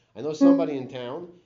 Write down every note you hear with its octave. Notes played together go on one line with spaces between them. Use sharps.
C#4